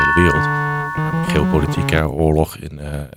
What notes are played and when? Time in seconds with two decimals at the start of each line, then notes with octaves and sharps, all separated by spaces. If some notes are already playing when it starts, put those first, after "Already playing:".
Already playing: A#5 C#6 F#6 A6
0.36 D3
0.97 D#3
1.13 E3
1.28 F3
1.43 F#3
1.58 C#3
1.68 D3
1.76 C#3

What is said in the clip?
hele wereld, namelijk geopolitiek, oorlog in eh,